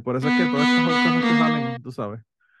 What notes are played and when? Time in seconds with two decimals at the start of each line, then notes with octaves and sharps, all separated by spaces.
0.23 B3
0.56 B3
0.89 B3
1.22 A#3